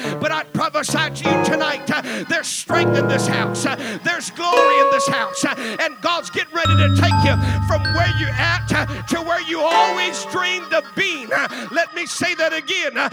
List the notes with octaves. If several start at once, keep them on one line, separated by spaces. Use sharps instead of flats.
D3
C#2
G#2 D#3 F3 F#3 G#5
A#2 D3 E3 G3 G#3
B4 C#5
G2 C#4 E6
D2 A5 G6
G1 C#2 A2 G6
G3 A4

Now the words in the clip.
But I prophesy to you tonight there's strength in this house, there's glory in this house, and God's getting ready to take you from where you're at to where you always dreamed of being. Let me say that again.